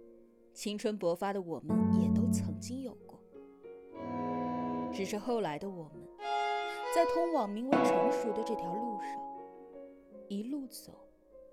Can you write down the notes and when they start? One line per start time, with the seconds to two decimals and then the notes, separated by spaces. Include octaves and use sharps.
1.69 G2 F#3 A3
3.91 E2 G#2 E4
6.19 G#4 F5
6.83 B4
7.73 C#4 E4 B4 C#5 E5 F5